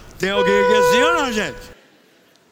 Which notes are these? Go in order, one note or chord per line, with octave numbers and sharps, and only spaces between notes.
B4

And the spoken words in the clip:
Tem alguém aqui assim ou não, gente?